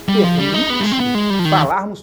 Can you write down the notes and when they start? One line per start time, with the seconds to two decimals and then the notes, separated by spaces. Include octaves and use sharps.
0.09 G3
0.24 F3
0.39 G3
0.54 D#4
0.70 B3
0.80 G3
0.84 G#3
0.92 C4
1.00 B3
1.15 G#3
1.30 G3
1.39 F3
1.45 D#3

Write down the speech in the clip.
permite falarmos